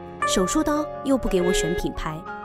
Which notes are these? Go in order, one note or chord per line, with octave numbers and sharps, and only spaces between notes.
D5
G#4